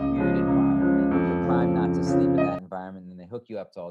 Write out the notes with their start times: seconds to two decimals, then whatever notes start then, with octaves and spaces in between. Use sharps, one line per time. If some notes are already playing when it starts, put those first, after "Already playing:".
Already playing: C#2 D#5
0.16 C#3 F3 G#3
0.47 C#2
0.80 C#3 F3 G#3
1.11 F2
1.44 C#3 F3
1.74 F2
2.07 C#3 F3
2.38 D#5